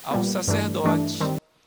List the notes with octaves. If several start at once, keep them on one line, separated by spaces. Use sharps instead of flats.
A#2 G3 B3
G2 E3 A3 D4
G2 E3 A3 D4
D#3 G3 C4